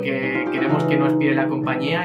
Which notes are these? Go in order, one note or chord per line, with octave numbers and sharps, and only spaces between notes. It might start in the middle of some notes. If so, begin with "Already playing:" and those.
Already playing: B2 G3 A#3
C#4 D#4
D#4 F4
F4 G4
E4 F#4
C#3 E3 G#3 D#4 F4
B2 G#3 D4 E4
C#4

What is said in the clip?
que queremos que nos pide la compañía